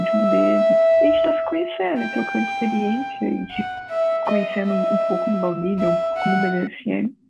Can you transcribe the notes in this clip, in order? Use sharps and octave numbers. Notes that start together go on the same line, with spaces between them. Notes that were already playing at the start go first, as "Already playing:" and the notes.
Already playing: E5
G5
F#5
E5
D#5
E5
E5
F#5